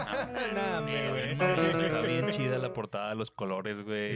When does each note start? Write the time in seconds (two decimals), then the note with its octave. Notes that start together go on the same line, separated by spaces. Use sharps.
0.09 D#4
0.26 B3
0.43 A3
1.40 F#3
1.57 E3
1.73 E3
1.89 D#3
2.06 E3
2.22 G#3
2.38 G#3
2.55 F#3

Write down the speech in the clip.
Nah, Está bien, güey. mamón. Está bien chida la portada, los colores, güey.